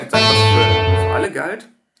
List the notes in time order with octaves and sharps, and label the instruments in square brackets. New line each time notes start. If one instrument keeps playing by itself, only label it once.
[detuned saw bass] A2 [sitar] A3
[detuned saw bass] G#2
G2
F#2
F#2